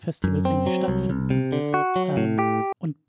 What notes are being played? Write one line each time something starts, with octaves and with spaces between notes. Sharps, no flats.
F#2
C4
F#3
C2
C2
C3
D3
F#4
F#3
A2
G4